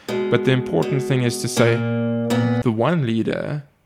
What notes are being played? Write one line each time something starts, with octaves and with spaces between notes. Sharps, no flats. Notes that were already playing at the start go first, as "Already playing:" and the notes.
B2 G#3
B2
A#2 A#3
A#2 B3